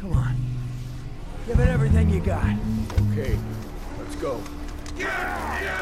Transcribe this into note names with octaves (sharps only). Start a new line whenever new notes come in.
B2
C#3
D#3
C#3
E2
F#2
G#2
A2
F#2
G#2
B2
A2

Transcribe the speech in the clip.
Come on. Give it everything you got. Okay, let's go. Get, get